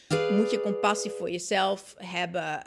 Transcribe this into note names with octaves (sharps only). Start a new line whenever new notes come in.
G#4 B4 D5 F5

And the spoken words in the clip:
moet je compassie voor jezelf hebben.